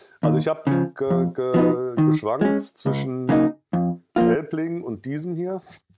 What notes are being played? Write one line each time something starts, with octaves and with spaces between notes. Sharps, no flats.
D#2
C#3 F3
F2
F3 B3 D#4
D#3
G#3 C#4
C#2
C#3 F#3 A#3 D#4
F2
F3 A#3 F4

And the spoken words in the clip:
Also ich habe ge ge geschwankt zwischen Elbling und diesem hier.